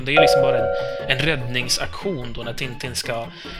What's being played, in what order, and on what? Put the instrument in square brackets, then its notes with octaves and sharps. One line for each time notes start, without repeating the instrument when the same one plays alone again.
[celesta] B4 C#5 D5 E5 F#5 F6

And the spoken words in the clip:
Det är liksom bara en, en räddningsaktion då när Tintin ska